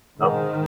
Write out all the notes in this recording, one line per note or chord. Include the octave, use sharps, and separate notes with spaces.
G#2 D#3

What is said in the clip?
¿no?